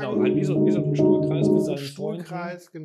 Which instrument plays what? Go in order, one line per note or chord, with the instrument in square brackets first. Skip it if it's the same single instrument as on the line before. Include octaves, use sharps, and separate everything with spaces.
[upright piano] G#3 D#4 F#4
D3
G#3 D#4 F#4
D3
G#3 D#4 F#4
D3
G#3 D#4 F#4